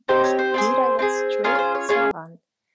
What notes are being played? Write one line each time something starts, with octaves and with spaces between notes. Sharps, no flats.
C4 D#4 G4 C5
C#5
C5
C4 F4 G#4
C4 F4 G#4
C#4 F4 G#4 A#4
C#5
C5
C#5
C#4 F4 G#4 C#5